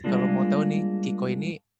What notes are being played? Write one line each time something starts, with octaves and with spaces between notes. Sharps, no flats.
G3 G#3 A#3 D4 F4